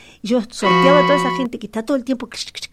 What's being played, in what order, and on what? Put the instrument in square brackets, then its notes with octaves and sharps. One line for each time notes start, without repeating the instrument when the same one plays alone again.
[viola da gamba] F3 F#4 [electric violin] B5 C#6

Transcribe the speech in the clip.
Y yo sorteaba a toda esa gente que está todo el tiempo